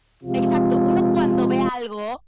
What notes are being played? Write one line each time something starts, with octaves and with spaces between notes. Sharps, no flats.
C3 F3 G#3 F4